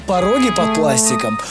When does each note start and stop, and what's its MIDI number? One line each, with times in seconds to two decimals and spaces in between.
0.16 0.79 64
0.16 0.79 68
0.58 1.18 57
1.05 1.41 82
1.05 1.41 87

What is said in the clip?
пороги под пластиком